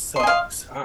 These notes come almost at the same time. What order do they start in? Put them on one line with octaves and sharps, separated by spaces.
C6 D#5 G#5 F5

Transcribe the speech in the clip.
sucks. I,